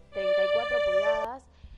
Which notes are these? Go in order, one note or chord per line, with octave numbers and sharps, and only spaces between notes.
D5